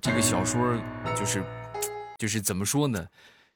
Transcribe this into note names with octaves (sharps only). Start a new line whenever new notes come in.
A#1 G#2 B2 C#5 G6 C7
A#1 B4 A#5 E6 C#7
G#4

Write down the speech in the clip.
这个小说就是就是怎么说呢，